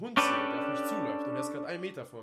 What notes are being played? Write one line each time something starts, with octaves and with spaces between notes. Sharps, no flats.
C#4 D4 G4 A4 B4